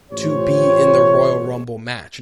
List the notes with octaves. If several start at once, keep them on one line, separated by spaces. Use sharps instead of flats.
A1 A2 F4 G4 C5 C#5